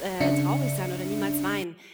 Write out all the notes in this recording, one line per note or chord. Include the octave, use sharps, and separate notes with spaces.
C#3 D4 E5 C#7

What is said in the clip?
äh, traurig sein oder niemals weinen.